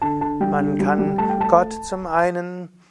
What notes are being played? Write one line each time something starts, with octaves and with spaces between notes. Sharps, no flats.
D3 A5
D3 A5
G3 G5
D3
G3
G3
A3 A5
G5
A3 A5